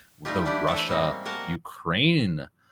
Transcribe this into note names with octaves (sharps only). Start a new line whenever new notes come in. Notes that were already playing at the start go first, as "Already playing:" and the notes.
G3 A3 D#4 F4 G4
D3 E3 D4 E4 G4 D5
A4 C5 C#5 E5
G3 G#3 A#3 C4 C#4
A#3 F#4 A#4 F5 A5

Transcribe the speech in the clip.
the Russia Ukraine